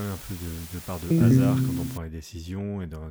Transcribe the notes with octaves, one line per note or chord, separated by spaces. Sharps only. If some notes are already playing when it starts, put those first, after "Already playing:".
E3
A#2
C3